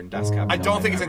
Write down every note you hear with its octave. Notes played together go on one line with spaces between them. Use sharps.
G#2
F#2